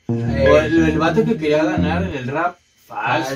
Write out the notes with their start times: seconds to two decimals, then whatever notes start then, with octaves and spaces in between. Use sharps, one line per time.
0.09 A#2
0.28 D#2
0.46 G#6
0.77 E2
1.07 D#3
1.54 D#4
1.77 F2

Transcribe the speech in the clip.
Eh, O el, el vato que quería ganar en el rap, falso.